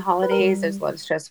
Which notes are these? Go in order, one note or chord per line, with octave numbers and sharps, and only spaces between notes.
B4
A#4
G3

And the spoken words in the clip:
holidays. There's a lot of stress